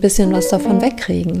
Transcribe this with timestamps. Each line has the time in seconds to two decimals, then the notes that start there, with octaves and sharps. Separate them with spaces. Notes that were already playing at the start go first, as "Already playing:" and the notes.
0.25 D#4
0.35 B4
0.45 C#5
0.55 D4
0.65 A#3